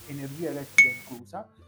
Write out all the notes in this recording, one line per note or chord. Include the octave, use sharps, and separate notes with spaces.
C#7